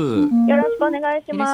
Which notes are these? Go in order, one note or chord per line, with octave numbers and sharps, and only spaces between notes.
D4
A#3
A#4
E4